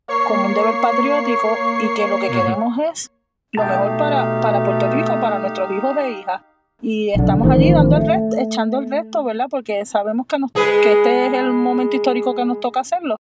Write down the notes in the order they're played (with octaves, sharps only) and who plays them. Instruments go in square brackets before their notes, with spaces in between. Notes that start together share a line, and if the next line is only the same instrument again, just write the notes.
[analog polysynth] A#3 C#5 C#6 C7
[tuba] B2 [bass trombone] A3 [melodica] D#4 G4 F5 [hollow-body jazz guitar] G5 A5
[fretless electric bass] B1 D3
A1 D#3 F3 C4
A3
[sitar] G#3 G#4 B4